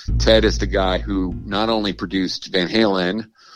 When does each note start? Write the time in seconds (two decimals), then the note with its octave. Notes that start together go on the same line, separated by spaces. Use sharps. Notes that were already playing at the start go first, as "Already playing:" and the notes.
0.08 A1 A#2
1.31 A1 F4